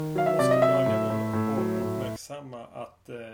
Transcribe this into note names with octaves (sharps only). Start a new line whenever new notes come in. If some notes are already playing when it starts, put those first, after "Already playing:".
Already playing: D#3
F#3 F5
E5
C3 D5
D#5
F#3 E5
A2
A2
A2
F#3
A2